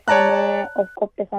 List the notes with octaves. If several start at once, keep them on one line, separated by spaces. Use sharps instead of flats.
C#5 D5 A5 A#5 F#6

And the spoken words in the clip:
isaan of qopheessan